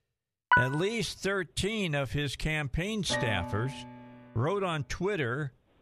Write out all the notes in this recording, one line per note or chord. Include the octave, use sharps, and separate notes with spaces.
B5 F#6
B2 D5 A#6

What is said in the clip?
At least 13 of his campaign staffers wrote on Twitter